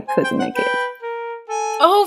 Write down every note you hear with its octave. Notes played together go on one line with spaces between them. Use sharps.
C5 G#5
G5
F#5
B4 G5
A#4
A4 G#5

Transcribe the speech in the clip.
could make it. Oh,